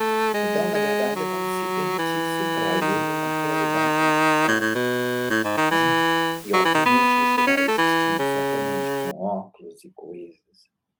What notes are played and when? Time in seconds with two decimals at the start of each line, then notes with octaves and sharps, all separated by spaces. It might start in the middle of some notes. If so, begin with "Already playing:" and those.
Already playing: A3
0.34 G#3
0.74 G#3
1.16 F#3
1.99 E3
2.81 D#3
4.48 A2
4.61 A2
4.75 B2
5.30 A2
5.44 G#2
5.57 D#3
5.71 E3
6.54 F#3
6.65 E3
6.74 D#3
6.86 B3
7.37 B3
7.47 C#4
7.57 C#4
7.68 A3
7.78 E3
8.19 C#3